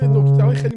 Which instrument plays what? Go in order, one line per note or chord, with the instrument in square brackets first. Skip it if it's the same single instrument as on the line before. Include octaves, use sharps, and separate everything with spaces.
[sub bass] C#3